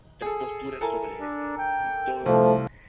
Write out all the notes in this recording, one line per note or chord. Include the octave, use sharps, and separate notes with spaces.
G#4 A4
E4 A4 A#4 G#5
D4
G5
C2 F3 A3 F4